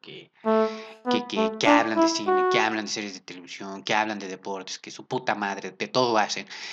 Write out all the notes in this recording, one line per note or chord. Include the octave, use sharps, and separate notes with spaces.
A3
B3
A3
D4
E4
F#4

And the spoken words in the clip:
que, que, que, que, hablan de cine, que hablan de series de televisión, que hablan de deportes, que su puta madre, de todo hacen.